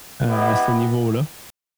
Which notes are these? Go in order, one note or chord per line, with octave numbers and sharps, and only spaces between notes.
B3 E4 G4 D#5 F#5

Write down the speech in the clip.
euh, à ce niveau-là